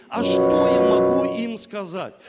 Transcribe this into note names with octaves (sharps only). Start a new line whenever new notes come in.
F#2 B2 F3 B4 C#5